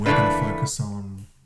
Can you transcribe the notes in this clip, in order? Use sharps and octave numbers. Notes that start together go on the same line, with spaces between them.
D3 E3 A3 A#3 D4 B4